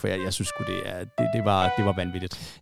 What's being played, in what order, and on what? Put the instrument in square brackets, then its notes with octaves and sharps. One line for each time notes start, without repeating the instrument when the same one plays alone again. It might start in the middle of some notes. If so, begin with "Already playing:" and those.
[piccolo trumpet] C5
D5
[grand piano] E5
[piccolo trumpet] B4 [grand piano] F#5